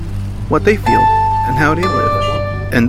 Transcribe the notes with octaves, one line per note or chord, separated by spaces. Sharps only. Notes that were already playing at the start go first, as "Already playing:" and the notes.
A5
D5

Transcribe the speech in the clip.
What they feel and how they live. And